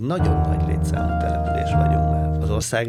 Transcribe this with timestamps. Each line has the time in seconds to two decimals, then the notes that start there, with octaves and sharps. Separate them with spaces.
0.19 F1 D#2 D#3 F#5
0.95 D#2 D#3 A#3 F5
1.09 F5
1.20 D#5
1.46 F5
1.71 D#2 D#3 A#3 F5